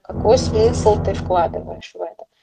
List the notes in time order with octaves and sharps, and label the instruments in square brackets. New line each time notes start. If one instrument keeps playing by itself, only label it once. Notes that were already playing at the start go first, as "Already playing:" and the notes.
[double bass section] F#1 E2